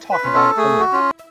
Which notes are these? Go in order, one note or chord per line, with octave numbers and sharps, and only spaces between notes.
B4
C#4 F4
A4
A3 G#4
F#4
C#4 F4